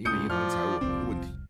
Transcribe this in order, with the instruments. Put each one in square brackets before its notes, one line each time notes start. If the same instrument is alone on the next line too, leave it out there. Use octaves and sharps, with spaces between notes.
[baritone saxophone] C#2 [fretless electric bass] A2 [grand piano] D#6 G6 C#7
[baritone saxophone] F3 [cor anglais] D5 [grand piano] F6
[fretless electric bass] E1 C2 [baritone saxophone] F3 [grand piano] C4